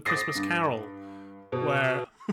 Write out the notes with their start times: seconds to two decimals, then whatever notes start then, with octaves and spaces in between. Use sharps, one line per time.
0.06 D6 D#6 A6 A#6 C7
0.35 G2
1.52 B2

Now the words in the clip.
Christmas Carol, where